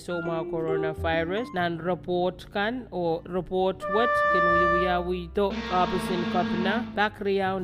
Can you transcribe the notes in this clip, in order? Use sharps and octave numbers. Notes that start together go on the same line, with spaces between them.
F6
F4
G4
E2
D4
C6
D5
A3 A#3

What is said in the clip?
soma coronavirus nan report kan o report what kin wiyawi to abisin kapna bakriyaw